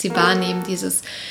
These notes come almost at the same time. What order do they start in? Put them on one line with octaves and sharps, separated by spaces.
A#3 F#4 A4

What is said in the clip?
sie wahrnehmen, dieses